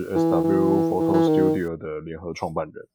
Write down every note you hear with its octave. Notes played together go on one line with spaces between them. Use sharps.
E3
E3
E3
E3
D#3